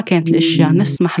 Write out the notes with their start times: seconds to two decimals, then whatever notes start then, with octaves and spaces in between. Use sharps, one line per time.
0.24 E3
0.54 C#3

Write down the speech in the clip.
كانت الأشياء نسمح